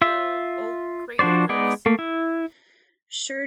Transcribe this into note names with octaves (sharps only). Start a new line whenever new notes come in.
F4 E5
F3 D4 F#4 C5 D5
G#3 B3 D#4 D5
A3 A#3
E4